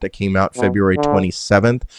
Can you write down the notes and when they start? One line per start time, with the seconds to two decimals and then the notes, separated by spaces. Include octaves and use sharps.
0.57 B2
0.96 D3